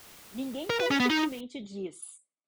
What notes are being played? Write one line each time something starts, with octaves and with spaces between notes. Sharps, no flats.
A#4
B4
C#4
B3
D#4